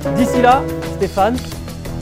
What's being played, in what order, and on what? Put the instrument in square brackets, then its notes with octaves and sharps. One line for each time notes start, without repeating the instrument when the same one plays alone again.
[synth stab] C#3 [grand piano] C#5
[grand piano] B4
[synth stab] E4